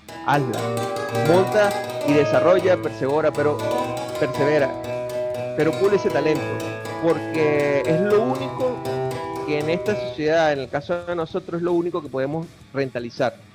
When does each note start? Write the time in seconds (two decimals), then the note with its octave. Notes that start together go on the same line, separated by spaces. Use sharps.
0.08 E3
0.34 C3
0.53 F4
0.58 A#2 F#4
0.77 G4
0.83 A#2
0.96 G#4
1.09 A#2
1.15 G4
1.25 F4
1.34 B2 F#4
1.47 G4
1.52 G#4
1.59 B2
1.64 G4
1.71 G#4
1.84 B2
1.90 D#4
2.01 D4
2.08 A2 D#4
2.33 E3
2.59 A2
2.83 A2
3.09 E3
3.35 A2
3.59 B2 D4
3.71 B3
3.78 C4
3.84 B2
3.97 C#4
4.09 B2
4.15 F4
4.34 B2 E4
4.59 B2
4.84 B2
5.09 B2
5.34 B2
5.60 B2
5.73 F4
5.84 A2 E4
6.10 E3
6.35 A2
6.60 A2
6.85 E3
7.10 A2
7.34 B2
7.60 B2
7.85 B2
8.10 C3
8.35 E3
8.60 C3
8.85 C3
9.11 E3
9.36 C3
9.60 B2
9.86 B2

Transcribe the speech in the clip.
hazla. Monta y desarrolla, persevera, pero persevera. Pero pule ese talento. Porque es lo único que en esta sociedad, en el caso de nosotros, es lo único que podemos rentalizar,